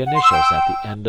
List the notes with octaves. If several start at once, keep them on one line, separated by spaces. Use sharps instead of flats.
F#5
C6
E6
G5